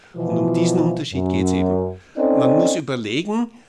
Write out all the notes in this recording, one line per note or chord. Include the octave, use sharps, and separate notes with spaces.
B2 E3 F3
F#2
C4 C#4 D#4 A4 D5 D#5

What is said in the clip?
Und um diesen Unterschied geht es eben. Man muss überlegen,